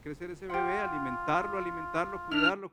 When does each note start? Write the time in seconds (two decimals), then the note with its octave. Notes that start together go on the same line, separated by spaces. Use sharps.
0.50 F4 G4 F#5
2.31 D4 E4 F6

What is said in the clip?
crecer ese bebé, alimentarlo, alimentarlo, cuidarlo,